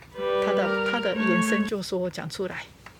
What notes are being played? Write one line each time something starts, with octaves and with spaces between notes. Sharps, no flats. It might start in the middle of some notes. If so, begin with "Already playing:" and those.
G3 B4
A#4
A3 C#5